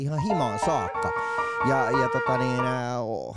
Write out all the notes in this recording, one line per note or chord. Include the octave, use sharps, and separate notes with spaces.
A#5
A4 F5 A5
G5 A#5
C#5
A#4 A5 C#6
A5 C#6
A#5 D6
A5 C#6
A#5 D6
A5 C#6
A#5 D6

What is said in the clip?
ihan himaan saakka. Ja, ja tota niin, äh,